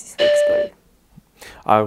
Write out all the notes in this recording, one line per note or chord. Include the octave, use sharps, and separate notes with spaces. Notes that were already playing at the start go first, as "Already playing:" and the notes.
D5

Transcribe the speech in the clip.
siis võiks küll aga